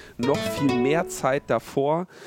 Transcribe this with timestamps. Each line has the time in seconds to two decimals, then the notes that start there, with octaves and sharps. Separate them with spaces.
0.23 A#4
0.34 A3
0.46 E4
0.57 B4
0.69 F#4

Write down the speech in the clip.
noch viel mehr Zeit davor,